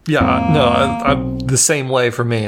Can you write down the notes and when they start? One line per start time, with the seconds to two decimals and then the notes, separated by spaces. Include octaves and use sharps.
0.20 E2 G#2 A#3 C4
1.07 B1 C4